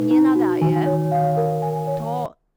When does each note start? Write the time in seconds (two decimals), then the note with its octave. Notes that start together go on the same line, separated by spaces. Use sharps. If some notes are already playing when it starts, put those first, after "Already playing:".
Already playing: B2 D#4 B4
0.11 D#4
0.35 F#4
0.62 D#3 G#5
0.86 C#5
1.11 F5
1.37 A#4
1.62 G#5
1.87 C#5